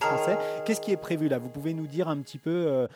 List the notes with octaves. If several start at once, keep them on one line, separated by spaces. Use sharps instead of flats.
D#3 G#4 C#5 A5 A#5 F6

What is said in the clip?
français. Qu'est-ce qui est prévu là? Vous pouvez nous dire un petit peu euh,